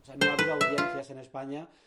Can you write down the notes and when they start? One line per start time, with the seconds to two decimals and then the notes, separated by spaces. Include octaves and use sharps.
0.21 C5
0.39 B4
0.61 E5
0.78 F4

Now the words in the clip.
O sea, no ha habido audiencias en España